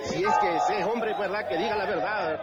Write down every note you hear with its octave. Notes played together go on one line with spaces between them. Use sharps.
F#5 G#5 A5 D6 D#6 G6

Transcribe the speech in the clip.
si es que ese es hombre, ¿verdad? Que diga la verdad,